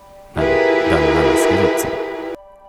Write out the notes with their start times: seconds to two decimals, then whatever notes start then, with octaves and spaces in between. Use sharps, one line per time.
0.36 E4 F4 G4 G#4 A#4 B4